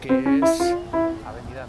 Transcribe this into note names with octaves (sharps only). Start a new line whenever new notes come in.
C4
C#4
E4
F4
E4